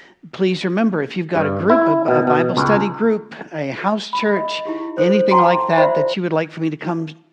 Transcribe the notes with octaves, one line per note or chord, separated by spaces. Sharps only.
G2
E4
B2
B2
C#2
B5
D#5
E4 G4
A4 C5 C#5
F#5 G5 A5 A#5 C6 D6
F4 C5 D5 E5 F#5